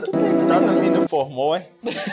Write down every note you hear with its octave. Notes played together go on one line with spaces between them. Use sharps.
E3 G3 B3 C#4 D#4 E4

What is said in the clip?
Tu tem, tu Tá tem noção? dormindo formol, é?